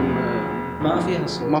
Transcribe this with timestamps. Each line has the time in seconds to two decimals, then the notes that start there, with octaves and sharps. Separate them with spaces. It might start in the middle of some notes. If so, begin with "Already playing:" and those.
Already playing: E1 D2 D3 F3 B3
0.80 E1 D2 D3 F3 B3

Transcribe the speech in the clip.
م- ما فيها صوت ما